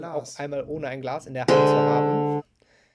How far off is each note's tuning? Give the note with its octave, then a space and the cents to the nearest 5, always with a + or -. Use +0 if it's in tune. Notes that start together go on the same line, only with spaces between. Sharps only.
D3 +0 G#3 -15 C5 -15